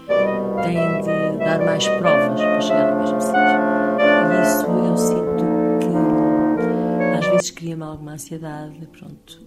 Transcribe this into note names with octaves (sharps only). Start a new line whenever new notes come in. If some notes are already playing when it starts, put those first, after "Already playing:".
C2 B2 G3 D5
D#5
F5
C2 B2 G3 E5
D#5
C2 B2 G3 E5
D5
D#5
C#3 F3 A3 D4 D5
D#5
C#3 F3 A3 D4 E5
C#3 F3 A3 D4 F#5
C#3 F3 A3 D4 D5
E5
D2 D3 F3 A#3 D#4
A4
D2 D3 F3 A#3 D#4
D2 D3 F3 A#3 D#4
D2 D3 F3 A#3 D#4 A#4
C#5
B2 F#3 D5